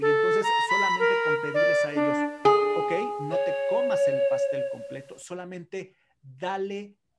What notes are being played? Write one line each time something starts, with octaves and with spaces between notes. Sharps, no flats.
A4
A#5
B5
A#4
D5
D4
G#4
C#5